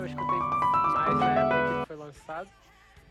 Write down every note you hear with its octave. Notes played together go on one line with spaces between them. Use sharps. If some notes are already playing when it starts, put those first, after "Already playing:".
Already playing: E2 D3
B5
C#6
D6
D6
B5
E6
D6
E6
E2 D3 G#3 D6
F#5
E5
B4